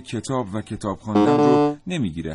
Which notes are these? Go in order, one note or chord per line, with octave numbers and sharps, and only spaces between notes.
G#2
D3
D3